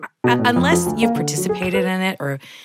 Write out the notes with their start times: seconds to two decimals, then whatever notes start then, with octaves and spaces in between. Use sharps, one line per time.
0.24 B2
0.39 A2
0.56 F2
0.72 F3
0.86 D2
1.03 A#3
1.16 D3
1.38 F#3
1.49 G#4
1.62 E7
1.74 B4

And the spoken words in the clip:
uh, unless you've participated in it or